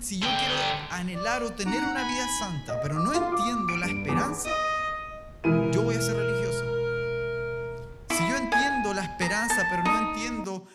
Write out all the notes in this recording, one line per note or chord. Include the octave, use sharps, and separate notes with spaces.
D3 G5
D5
C4 D#4 F#5 A#5
G#5 B5
D#5
D6
F4
D6
D7
G2
E2
D#5
B2 E3 G#3 E4 A#4 E5 D#7
E4
G#5
A#5
A5
D#4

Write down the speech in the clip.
si yo quiero anhelar o tener una vida santa, pero no entiendo la esperanza, yo voy a ser religioso. Si yo entiendo la esperanza, pero no entiendo